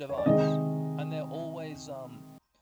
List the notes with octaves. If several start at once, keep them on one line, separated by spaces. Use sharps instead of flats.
C#5
D5
C3 D#3 G#3 D#5